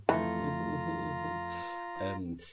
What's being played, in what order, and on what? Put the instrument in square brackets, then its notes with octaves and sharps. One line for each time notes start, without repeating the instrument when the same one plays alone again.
[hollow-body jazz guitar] F2 A3 [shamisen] E3 [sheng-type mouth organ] F4 A#5